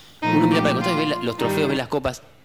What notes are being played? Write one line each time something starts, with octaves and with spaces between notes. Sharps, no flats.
A#2 F3 A3 D#4
G4
F4
G2 D#3 G3 D#4